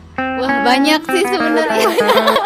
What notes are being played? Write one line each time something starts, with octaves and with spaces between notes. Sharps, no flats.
C4
C#4
C4
B3
A#3
A3
G#3
A3